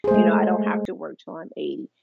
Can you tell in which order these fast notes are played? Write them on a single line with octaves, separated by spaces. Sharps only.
G#4 C5 A3 G#3